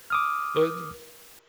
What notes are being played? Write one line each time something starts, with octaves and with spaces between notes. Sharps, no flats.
D6 D#6 F6